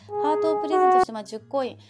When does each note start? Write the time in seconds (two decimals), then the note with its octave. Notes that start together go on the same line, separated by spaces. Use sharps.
0.11 G#4
0.71 F#4